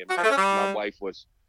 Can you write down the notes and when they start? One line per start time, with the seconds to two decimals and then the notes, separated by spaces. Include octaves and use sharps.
0.10 F#4
0.17 F3
0.23 A3
0.30 C#4
0.37 G3